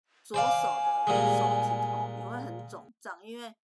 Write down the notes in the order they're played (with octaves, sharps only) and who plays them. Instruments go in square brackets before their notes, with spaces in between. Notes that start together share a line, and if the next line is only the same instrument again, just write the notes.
[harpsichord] C5 D5 F5 [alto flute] G#5
[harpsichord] A#2 G3 G#3